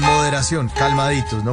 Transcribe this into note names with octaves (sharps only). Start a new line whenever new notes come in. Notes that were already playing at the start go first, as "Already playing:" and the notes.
C5 G#5 A5 D#6
G#4 A5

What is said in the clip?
moderación, calmaditos. No